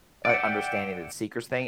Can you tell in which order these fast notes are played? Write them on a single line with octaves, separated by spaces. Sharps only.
D5 F#5 E5 G5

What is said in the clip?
uh, understanding the Seekers thing.